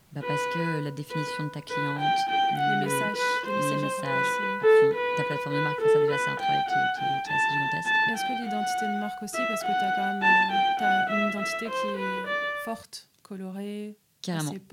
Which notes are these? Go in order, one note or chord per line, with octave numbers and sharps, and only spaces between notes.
B4
B4
B4
G5
G5
F#5
B4
B4
C5
B4
A4
B4
B4
A4
B4
G5
F#5
G5
A5
A5
G5
F#5
E5
F#5
A5
G5
F#5
E5
E5
C5
B4
D5